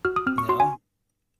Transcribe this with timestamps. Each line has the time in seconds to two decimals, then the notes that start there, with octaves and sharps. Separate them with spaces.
0.05 F#4 F6
0.16 D#6
0.26 C4 F6
0.38 C#6
0.49 F#4 C6
0.60 G#5